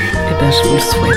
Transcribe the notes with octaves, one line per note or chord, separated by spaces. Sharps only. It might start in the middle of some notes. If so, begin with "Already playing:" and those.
A#4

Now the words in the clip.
Eh bien, je vous le souhaite.